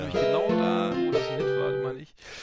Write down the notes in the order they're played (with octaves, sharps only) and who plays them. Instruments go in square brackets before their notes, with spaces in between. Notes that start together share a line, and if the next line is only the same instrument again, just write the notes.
[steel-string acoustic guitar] G3 G#4 A#4 B4 D#5 E5
F3 A3 F4 B4 D5
C4 F4
G4 A4 A#4 C#5 D#5 G5
C#3 G4 B4